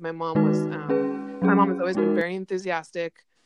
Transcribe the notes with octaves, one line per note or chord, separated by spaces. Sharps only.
D#3 G#3 D#4 F#4 B4
G#3 C#4 G#4 B4
F#3 C#4 G#4
G#3 D#4 F#4 A#4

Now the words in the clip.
my mom was um, my mom has always been very enthusiastic